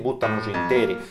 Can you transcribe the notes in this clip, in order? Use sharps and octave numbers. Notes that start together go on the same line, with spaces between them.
A2
F2
A#3